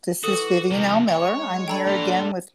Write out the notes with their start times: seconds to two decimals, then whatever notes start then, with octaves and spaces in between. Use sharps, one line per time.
0.24 E3 F#4 A4 D#6
0.71 C3 F3
1.09 G#3 C#5 G5
1.68 D4 A4 G5 A#5 B5
1.87 A#3 C6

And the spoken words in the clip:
This is Vivian L. Miller. I'm here again with